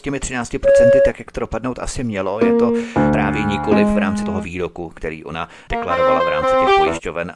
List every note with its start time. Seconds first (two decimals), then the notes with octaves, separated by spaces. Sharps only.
0.64 C#5
2.41 A#3
2.96 D2
3.71 G#3
5.72 A#3
5.90 C4
6.18 C5
6.42 C4
6.67 G4
6.86 E2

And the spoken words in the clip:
těmi 13%, tak jak to dopadnout asi mělo. Je to právě nikoliv v rámci toho výroku, který ona deklarovala v rámci těch pojišťoven